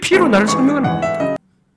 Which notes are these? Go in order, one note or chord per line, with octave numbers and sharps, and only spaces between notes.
A1 A2 E3 A3 C4
A1 G#2 E3 C#6
G#1 G#2 E3 F#5
E5
C#3 F#3 D#5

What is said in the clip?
피로 나를 설명하는 겁니다.